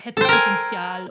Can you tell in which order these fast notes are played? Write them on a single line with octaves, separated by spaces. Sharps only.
A4 C5 G5 A#4 G#5